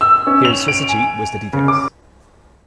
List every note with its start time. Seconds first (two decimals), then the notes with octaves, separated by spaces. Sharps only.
0.01 E6
0.27 C#4
0.45 F7
0.68 D7
0.89 G#5
1.53 C#3
1.68 D6